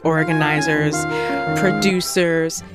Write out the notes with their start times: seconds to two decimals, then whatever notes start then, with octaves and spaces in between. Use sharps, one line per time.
0.04 D#3
0.17 F4 F5
0.30 G#5
0.40 D#3 D#5 F5
0.57 C#4 G#5
0.75 D#3
0.92 F4 F5
1.11 A#4
1.29 C#4
1.47 D#3
1.64 G#3